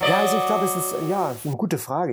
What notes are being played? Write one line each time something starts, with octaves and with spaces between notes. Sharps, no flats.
F#3 D5 D#5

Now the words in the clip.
Ja, also ich glaube, es ist ja ist eine gute Frage.